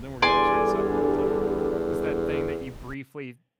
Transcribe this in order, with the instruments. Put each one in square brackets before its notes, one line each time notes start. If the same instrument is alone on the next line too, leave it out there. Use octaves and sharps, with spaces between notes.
[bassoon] E2 [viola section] D3 G3 D4 [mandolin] D5 G#5 C6